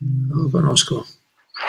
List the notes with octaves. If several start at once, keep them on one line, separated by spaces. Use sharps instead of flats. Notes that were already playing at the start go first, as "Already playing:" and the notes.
Already playing: C3 D#3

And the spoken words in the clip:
non lo conosco.